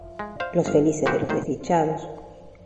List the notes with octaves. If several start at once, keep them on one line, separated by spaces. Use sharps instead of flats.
G#3
C5 F5
G1 F5
A#2 E3 F#4 G4 C5
D2 D#3 C5